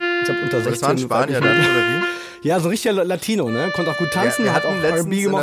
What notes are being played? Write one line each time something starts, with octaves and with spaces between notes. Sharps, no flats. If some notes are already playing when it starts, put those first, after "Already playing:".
Already playing: F4
F4
D5